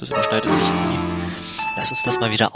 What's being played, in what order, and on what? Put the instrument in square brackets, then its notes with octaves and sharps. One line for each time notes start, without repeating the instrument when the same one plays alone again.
[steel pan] A4 A#5 [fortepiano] C#5 D#5
[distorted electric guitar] F2 [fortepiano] A2 D3 [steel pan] D#4 G4 C#6
[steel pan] E4
[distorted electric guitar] A5
[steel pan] F#4